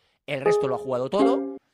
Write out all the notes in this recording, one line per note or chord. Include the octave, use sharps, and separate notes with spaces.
G#4 D#5 G#5
C#4 G4 C5 F5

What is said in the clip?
El resto lo ha jugado todo